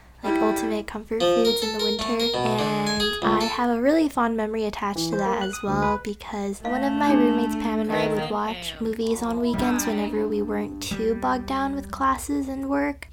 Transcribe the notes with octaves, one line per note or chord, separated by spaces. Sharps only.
G3 E4
F3
A#4
A4
A#4
A3
A#4
B2
D3
G#5
G#4
C#2
A4
E3
C5
A#3
F#6
D#6
D2
B4
A3 F5
D4 G#4
D#3
G2 G3
G3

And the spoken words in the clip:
like ultimate comfort foods in the winter. And I have a really fond memory attached to that as well because one of my roommates Pam and I would watch movies on weekends whenever we weren't too bogged down with classes and work.